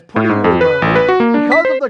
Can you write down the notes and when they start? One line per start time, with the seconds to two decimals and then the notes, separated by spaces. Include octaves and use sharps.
0.16 A2
0.29 G#2
0.44 F2
0.61 B4
0.82 A1
0.95 B4
1.09 F#4
1.20 A#3
1.34 D4
1.52 B6
1.65 C5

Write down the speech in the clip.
putting you in mind, because of the